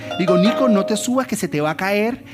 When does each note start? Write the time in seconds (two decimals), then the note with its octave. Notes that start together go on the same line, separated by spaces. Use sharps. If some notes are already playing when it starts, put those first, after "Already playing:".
Already playing: C4 D#4
0.11 F5
0.28 D#5
0.45 D3 F3 C4 D#4 D#5